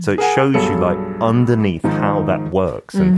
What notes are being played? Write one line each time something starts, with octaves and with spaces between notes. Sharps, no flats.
G#4 A#4 F#5 G#5
B1 G2 F#3 G#4 A4 C#7
G#2 D#3 F3 D#4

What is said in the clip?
So it shows you like underneath how that works and mm-hmm.